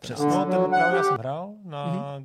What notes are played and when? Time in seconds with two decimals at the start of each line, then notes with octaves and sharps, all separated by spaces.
0.17 D3
0.47 F#3
0.72 F#5
0.93 G4